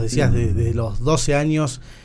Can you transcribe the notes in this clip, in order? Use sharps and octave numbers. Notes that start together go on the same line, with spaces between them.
B2
F#2
F2